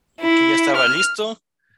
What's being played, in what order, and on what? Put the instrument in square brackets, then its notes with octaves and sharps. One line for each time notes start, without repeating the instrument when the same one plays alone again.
[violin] E4
F6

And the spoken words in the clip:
aquí ya estaba listo.